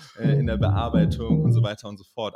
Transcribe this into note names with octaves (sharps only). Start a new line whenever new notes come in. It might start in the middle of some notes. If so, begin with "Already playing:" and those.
C#3
C2
G2
D2
E3
D2
D#3
A#2